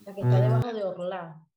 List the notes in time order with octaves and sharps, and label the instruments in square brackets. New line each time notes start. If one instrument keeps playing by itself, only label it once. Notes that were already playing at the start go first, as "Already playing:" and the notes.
[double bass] B2